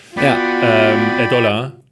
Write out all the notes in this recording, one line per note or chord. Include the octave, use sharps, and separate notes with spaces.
B3 F4 F#4 D5 G5 B5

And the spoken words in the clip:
ja. ähm, äh, Dollar.